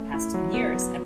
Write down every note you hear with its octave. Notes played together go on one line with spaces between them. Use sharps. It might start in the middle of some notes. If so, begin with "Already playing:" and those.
Already playing: A3 C#4
E4
F#3
B3
F#3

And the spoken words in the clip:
past 10 years. And